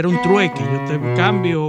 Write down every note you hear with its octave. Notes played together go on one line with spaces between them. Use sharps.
B3
C#3
B2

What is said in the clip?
era un trueque. Yo te cambio